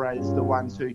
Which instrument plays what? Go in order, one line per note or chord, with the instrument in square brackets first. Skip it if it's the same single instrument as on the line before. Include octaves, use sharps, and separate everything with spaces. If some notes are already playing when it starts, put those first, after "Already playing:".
[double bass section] G2 [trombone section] C#3 G3 C#4 F4